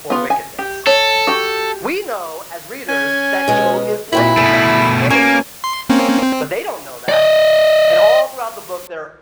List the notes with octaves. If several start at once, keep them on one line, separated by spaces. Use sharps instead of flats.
B3 F4
G#5
G4
A4 C#5
F#4 G4
C#4 G#5
B2 G#3
A#2 C4 E4 F#4 B5
B2 A3 G#4
B2 A#3 C#4 G#5
C6
A#3 C4 C#4
C4
D5 D#5